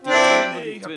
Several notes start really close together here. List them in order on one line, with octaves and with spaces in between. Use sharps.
C4 D4 E4